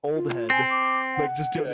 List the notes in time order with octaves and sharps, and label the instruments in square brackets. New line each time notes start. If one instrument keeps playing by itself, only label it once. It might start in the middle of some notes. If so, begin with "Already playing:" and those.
[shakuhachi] F4
[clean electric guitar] C4 [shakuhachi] G#5
[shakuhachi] D6
F#5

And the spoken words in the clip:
old head, like just doing yeah,